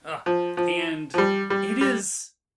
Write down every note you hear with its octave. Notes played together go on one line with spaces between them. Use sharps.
F3
F3
F3
G3
G3
G3